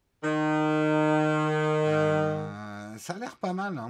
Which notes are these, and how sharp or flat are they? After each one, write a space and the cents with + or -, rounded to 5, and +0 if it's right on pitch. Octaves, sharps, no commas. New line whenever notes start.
D#3 -20